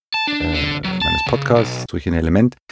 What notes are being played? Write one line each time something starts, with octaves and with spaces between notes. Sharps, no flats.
A5
D4
D3
F#3
A5
C#3
B1